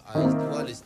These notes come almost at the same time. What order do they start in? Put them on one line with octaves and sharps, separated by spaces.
D#3 E4 C4 A#3